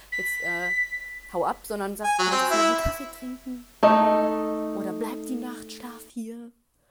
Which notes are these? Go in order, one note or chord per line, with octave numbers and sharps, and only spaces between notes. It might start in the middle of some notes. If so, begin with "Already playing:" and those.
B6
G#5
F#3
C4
E4
A3 D#4